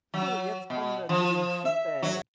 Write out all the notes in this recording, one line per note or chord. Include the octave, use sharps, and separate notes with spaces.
F#3
B2
F3
E5
F#3